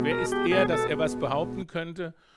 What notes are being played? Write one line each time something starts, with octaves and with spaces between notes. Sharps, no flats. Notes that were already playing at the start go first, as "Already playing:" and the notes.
Already playing: B2 G#3 B3
A#4
G4
B2 G#3 B3 G#4
A4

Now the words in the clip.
Wer ist er, dass er was behaupten könnte?